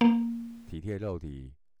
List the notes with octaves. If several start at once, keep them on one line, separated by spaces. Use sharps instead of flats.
A#3